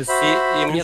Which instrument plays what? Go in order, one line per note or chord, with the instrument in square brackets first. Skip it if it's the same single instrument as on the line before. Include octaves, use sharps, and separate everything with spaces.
[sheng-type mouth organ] F#4 C5 E5 B5